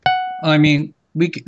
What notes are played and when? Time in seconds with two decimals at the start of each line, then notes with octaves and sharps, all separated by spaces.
0.06 F#5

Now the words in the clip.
I mean, we